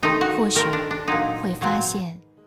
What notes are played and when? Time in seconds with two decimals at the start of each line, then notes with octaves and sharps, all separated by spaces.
0.03 D#3 A3 C4 D#4
0.21 F#4
0.55 D#3 A3 C4 A#4
0.73 D4
0.91 D4
1.08 A#2 F#3 C4 D#4
1.61 A#2 F#3 C4